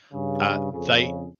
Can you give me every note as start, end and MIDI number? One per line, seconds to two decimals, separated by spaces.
0.13 0.69 43
0.13 0.69 49
0.72 1.27 41
0.72 1.27 49